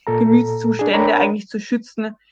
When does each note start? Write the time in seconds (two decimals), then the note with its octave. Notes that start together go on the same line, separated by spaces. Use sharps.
0.07 A#2 A4 A#5
0.79 D4 G#4
0.93 D4 A#4 C#5 G5 A#5 B5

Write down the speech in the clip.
Gemütszustände eigentlich zu schützen,